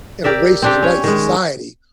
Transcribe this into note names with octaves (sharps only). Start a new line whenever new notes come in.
G4 A#4 D5 E5
C4 D4 G4
C#4 C#5
D#3 G#3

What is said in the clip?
in a racist white society